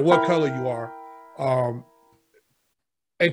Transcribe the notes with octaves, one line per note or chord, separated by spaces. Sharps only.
E4 A#4 G5 B5 F6